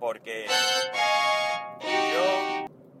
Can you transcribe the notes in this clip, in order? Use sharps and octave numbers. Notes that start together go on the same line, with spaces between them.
C5 F#5 A5 E6 F#6 G6
D#5 F5 G#5 C#6
D#4 F#4 G4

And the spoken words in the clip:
Porque yo